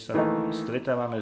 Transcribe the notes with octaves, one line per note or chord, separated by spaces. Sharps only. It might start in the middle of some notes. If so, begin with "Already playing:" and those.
D#3 E3 A3 A#3 D#4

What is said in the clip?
sa stretávame